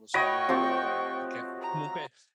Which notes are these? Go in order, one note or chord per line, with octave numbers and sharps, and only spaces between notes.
F#4 C#5 D#5 G5 B5 C#6 A#6 D7
F3 A3 C4 F#4 G4 C5
A#5